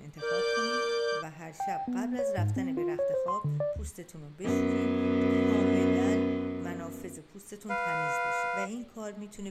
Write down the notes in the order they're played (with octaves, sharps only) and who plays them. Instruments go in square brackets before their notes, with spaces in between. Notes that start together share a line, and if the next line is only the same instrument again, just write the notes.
[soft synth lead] A#4 [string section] D5 D6 G6
[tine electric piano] G5
B3
C#5
G#2
C4
F4
C#5
C5
C6
D3
D5
D2
[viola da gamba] F#2 B3
[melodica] B4 F5